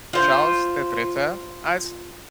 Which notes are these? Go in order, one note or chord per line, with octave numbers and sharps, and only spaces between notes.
F4 C5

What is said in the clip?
Charles III. als